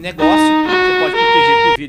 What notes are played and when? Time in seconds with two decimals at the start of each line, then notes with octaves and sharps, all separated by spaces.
0.19 D#4
0.67 F#4
1.15 A#4